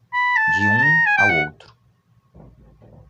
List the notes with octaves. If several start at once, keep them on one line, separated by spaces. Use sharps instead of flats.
B5
A5
A5
A5
A#5
G#5
G5
F#5